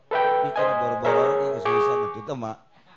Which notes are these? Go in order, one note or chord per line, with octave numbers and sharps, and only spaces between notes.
A4 B4 E5 G5
C5 D#5 G#5
G#4 A#4 C#5 E5
G#4 C#6 D6